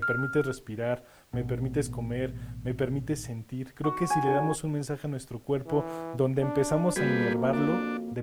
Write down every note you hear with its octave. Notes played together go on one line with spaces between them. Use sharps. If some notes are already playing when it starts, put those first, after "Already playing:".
F6
A1 B2
F#4
G#5
D3
E3
D4
F2 G3 A#3 F#4 G#4 B4
D4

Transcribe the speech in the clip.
permites respirar, me permites comer, me permites sentir. Creo que si le damos un mensaje a nuestro cuerpo donde empezamos a inervarlo de